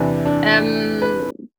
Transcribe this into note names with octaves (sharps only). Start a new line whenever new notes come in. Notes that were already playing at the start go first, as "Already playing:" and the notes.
Already playing: E2 C3 E3 D4
D4
B4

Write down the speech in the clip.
Ähm,